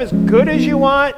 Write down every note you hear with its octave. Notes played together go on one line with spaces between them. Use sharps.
F3 G#3 C#4
F3 B3 D#4